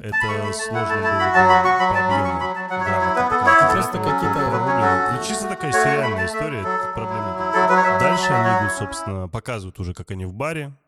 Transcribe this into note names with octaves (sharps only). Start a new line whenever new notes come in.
A5
B5
A3 C#6
A3 B5
A3 A5
E4 F#5
A3 A5
E4 A5
F#4 B5
F#3 A5
F#4 B5
F#4 C#6
F#3 B5
F#3 A5
C#4 B5
F#3 C#6
F#3 B5
F#3 A5
F#3 F#5
C#5
F#3 E5
E4 C#5
B3 B4
B3 A4
E4 C#5
B3
A4
B3
F#3
C#4 A4
F#3 A4
F#3 A4
F#3 B4
C#4 C#5
F#4 A4
F#4
A3
F#4
F#4
F#4
A3 C#5
A3 C#6
A3 B5
A3 A5
A3 E5
E4
F#3 A4
F#3
F#3
E4
F#3
E4
F#3 A4
F#3 B4
C#5
F#3 E5
F#3 E5
B5
F#3
A5
F#4 E5
F#3 C#5
E4
C#4
E4